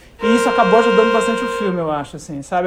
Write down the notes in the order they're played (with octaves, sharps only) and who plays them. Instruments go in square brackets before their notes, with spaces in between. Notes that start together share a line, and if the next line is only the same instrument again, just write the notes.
[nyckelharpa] A#4 C5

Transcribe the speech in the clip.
e isso acabou ajudando bastante o filme, eu acho, assim, sabe?